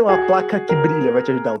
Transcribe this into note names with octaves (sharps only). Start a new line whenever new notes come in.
F#4 G#4
A#4